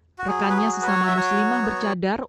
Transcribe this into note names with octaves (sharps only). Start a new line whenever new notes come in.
F#4
F#3 G#4
B4
G#4
F#4
B4
C#5
E5
F#3 C#5
B3